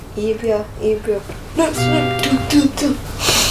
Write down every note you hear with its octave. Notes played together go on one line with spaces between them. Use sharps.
B2 G4 F5